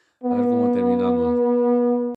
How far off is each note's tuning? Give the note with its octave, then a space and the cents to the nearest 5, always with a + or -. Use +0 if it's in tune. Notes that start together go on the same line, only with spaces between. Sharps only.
B3 -30